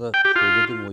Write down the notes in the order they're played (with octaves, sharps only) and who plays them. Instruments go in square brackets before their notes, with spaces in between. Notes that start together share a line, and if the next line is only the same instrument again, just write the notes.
[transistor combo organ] G5
G4
F4